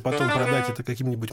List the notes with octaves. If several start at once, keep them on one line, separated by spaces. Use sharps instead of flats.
D3
F4
D4
C3
B3